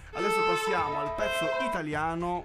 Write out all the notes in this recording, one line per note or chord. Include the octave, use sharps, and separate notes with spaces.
A4 D#6
D#6
C6
B5
D#5
E5
C5 E5
E5
C6
B5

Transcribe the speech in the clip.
Adesso passiamo al pezzo italiano.